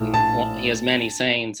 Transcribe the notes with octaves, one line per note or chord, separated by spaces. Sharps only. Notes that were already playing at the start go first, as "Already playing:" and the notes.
Already playing: A#1 A2 A3
A5